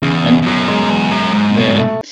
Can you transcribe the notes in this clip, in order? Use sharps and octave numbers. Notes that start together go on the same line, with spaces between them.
E2 C#3
B2
E2
F#2 F#3
G#3
E2
F#2
G#2
B2
G#2
A3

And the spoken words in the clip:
Men det,